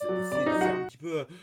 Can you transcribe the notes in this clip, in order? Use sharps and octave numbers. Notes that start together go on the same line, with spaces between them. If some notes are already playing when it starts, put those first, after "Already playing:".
Already playing: D5
F#3
C3 D5
D#4 D#5
F#3
F#4 F#5